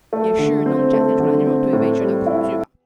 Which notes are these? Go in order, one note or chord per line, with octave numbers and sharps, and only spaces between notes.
A3
D3
C4
A3
D3
C4
A2
G3
E4